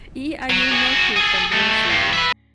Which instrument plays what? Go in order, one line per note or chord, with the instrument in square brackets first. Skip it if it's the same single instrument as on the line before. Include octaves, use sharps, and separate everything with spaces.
[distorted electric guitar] F#3
F#4 G#4
G#4 A4
B2 A3
G2
B4 E5